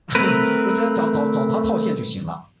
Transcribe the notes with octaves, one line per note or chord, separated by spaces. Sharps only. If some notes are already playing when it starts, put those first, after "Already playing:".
A3 C4 A#4 B4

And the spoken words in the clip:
我只要找找找他套现就行了。